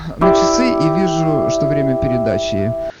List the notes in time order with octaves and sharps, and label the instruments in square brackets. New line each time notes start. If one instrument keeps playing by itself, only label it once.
[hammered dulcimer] E4 G4 D5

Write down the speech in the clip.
на часы и вижу, что время передачи